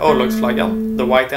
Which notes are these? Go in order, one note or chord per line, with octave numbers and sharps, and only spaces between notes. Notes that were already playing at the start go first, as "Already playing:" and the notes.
A3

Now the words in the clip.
örlogsflaggan, the white